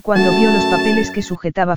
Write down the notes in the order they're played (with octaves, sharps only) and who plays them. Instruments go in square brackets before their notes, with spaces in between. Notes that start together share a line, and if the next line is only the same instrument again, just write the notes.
[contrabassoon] F#2 [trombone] A3 [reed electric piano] F#4 [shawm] A5